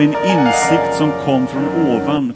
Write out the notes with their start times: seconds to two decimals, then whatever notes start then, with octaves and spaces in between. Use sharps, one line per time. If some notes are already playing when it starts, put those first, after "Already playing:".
Already playing: F2 F3 G#3 A#4 D5
0.14 A#4 D5
0.29 G#5
0.38 F#5
0.46 F5
0.53 D#5
0.61 F#1 F#2 F3 A#4 D5
1.56 F#2 D#3 F#3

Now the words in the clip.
en insikt som kom från ovan